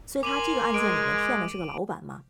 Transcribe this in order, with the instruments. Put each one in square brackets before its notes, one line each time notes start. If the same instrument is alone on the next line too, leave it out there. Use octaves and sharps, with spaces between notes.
[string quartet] A#4 G#5 C6 [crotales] D6 D#7 F#7
[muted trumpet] G#3 [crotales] D7